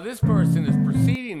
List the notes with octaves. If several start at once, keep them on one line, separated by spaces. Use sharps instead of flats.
C3 E3 A3 C#4
D3 G3 A3 B3
A#2 E3 C4